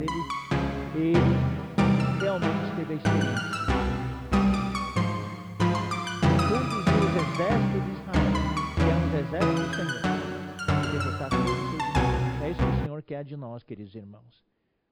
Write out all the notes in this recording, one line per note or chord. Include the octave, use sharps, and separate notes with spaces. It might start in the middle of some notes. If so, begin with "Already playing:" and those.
Already playing: C#2 C#3 F3
B5
C#6
C#2 C#3 F3
E2 C3 D#3 G3
E2 C3 D#3 G3 D6
E6
F6
G#2 E3 G3
G#2 E3 G3 F#6
F#6
F6
E6
C2 B2 G3
C2 B2 G3 D#6
D6
C#6
G#2 F3 C6
G#2 F3 B5
C6
D6
F#6
F2 C#3 E3 G3
D#6
D6
D6
F2 C#3 E3 G3 D#6
D6
C6
C#6
D2 C3 D#3 G3
D2 C3 D#3 G3 C6
B5
C#6
E2 C#3 E3
E2 C#3 E3 D#6
F#6
G6
F#6
F#2 D3 F#3
F6
F#2 D3 F#3 E6
F6
E6
C2 B2 F#3 C#6
C6
A5
C2 B2 F#3 G#5
C2 B2 G3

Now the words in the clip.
Ele, ele realmente teve a experiência de conduzir os exércitos de Israel, que eram os exércitos do Senhor, e derrotar todos os seus inimigos. É isso que o Senhor quer de nós, queridos irmãos.